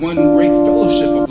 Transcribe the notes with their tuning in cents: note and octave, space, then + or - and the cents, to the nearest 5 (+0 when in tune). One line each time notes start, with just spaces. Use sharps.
D4 +0 F4 +0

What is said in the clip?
one great fellowship of